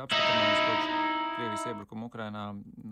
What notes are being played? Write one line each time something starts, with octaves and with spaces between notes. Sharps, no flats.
D#4 E4